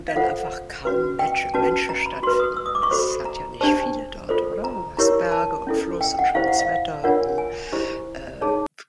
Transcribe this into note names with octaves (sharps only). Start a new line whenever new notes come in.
F5
F4 A4 C5 F#5
C#4 F#4 B4
G5
C#4 F#4 B4 A5
A#5
B5
F#4 B4 C6
D#6
E6
D#6
D6
C#6
F#4 A4 C5 B5
A#5
D4 G4 C5 A5
F4 A4 C5
A#5
E4 G4 A#4 C#5 A#5
A5
C#4 E4 A4
G5
F#5
E4 G4 C5 F5
F#5
F5
D4 F4 A#4 C#5 F#5
G#5
E4 G4 C5
D#4 G#4 C#5 A5